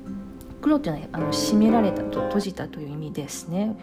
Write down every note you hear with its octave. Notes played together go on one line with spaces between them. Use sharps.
G#2 D3
G#2 G3 D4 F#5
C4 F4